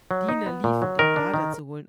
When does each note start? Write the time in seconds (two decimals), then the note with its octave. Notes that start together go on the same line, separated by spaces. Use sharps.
0.11 F#3
0.29 D#4
0.46 B3
0.64 A#2
0.82 F#3
0.99 D#3 A#4
1.16 D4
1.34 D#3